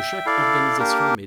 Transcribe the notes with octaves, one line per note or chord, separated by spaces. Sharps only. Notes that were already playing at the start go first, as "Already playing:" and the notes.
Already playing: E5 G5
E4 A4 D5 F5
A#3 D4 G4 A#4